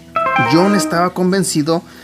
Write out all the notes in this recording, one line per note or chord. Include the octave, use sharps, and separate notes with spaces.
E5
C5
G5
A#4
D#4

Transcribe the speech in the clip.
John estaba convencido